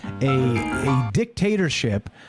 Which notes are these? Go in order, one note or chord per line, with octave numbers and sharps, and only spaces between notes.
G2
F#1 F5 E6
G#2 A#3
A1 D#4 G#5 C7 D7
F1 C3 F6
F5 A5 B5 C#6 D6